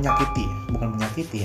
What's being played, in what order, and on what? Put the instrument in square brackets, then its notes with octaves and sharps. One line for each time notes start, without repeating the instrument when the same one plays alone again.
[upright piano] G#5 D6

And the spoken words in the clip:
menyakiti ya bukan menyakiti